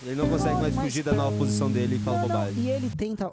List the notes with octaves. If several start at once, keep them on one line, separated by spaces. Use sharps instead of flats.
A#1 C3 D4
G#2 G#3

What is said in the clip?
ele não consegue Não, mais mas- fugir da nova posição dele e fala Não, não, bobagem. E ele tenta.